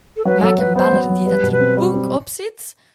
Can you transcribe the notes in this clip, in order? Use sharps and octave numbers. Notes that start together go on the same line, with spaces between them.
A4
F#3 B4
F#3 A4
F#3 B4
B3 C5
F#3
F#3
G3 B4
B2
B4
C4
G3
C4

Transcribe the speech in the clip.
Maak een banner die dat er boenk op zit.